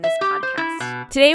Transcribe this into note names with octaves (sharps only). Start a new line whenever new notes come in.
E5
G4
C5
E4
B2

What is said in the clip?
this podcast. Today